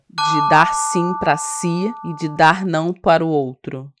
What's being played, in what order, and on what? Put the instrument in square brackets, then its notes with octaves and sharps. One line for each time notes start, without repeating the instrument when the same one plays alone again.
[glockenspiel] A5 D6 F#6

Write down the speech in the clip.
de dar sim para si e de dar não para o outro.